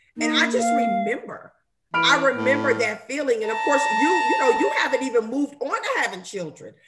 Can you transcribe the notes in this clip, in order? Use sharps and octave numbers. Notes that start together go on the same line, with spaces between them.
A#3 D#4
F5
E3 B5 F6 D7
A2
A5 A#5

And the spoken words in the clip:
And I just remember I remember that feeling. And of course, you, you know, you haven't even moved on to having children.